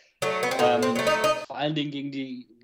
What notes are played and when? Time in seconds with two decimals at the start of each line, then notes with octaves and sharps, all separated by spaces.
0.22 F#3 A3
0.43 B3
0.51 C4
0.59 A2 D#4
0.83 C4
0.96 F#3 A3
1.07 D#4
1.24 D#4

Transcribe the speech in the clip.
Ähm, vor allen Dingen gegen die